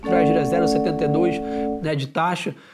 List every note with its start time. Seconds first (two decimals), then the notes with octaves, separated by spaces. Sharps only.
0.03 A3 C#4 A4 D5 F#5